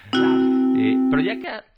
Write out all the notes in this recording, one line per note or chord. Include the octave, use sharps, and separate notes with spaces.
C4 E4 F#4